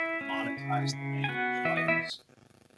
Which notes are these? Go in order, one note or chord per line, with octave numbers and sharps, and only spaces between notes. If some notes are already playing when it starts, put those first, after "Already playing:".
Already playing: E4 E5
C#4
C#3
C#3
G#5
B3 F#4 F#5
E3 E5
D#5
E4 E5